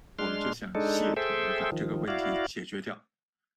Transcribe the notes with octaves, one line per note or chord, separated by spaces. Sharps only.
G#3 D4 C6 F6
G#3 D4 D#4 A4
G#4 A4 C5 E5 G5
D#3 F3
E4 F#4 D5 F5